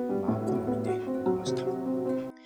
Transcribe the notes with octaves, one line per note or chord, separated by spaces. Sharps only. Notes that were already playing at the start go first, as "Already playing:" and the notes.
Already playing: B3 F#4
G3
A2
F#4
B3
F#4
C4
F#3
C3
F#4
C4
C4